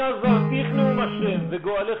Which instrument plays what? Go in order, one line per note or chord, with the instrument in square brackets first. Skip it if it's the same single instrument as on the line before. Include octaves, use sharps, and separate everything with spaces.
[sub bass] D#3 [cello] G#3
[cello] G#3
[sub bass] F3
E3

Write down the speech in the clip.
עזרתיך נאום השם וגואלך